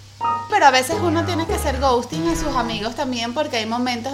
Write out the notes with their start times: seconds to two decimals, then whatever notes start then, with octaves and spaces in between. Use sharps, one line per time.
0.21 A#5 D#6
0.92 G2 G#4
1.49 D2 G#4
2.13 E3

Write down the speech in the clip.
pero a veces uno tiene que hacer ghosting a sus amigos también porque hay momentos,